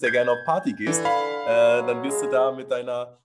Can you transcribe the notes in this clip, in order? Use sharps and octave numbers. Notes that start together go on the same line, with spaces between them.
G6 G#6
D3 E3
F5 B5
F#3
G#3